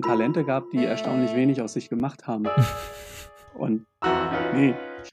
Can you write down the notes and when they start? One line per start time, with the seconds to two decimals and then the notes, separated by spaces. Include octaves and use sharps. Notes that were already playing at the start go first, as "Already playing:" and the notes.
0.02 F4 B5 E6
0.77 A3
2.45 G#4 D5 E6
4.02 F2 E3 F#4 A#5 E6
4.31 C#4 D#4 F4 B4 F#5